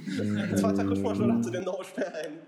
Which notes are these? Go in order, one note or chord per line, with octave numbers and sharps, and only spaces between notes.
G#2
G2
G2
A#2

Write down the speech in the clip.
Îți faci acum și majoratul de 19 ani.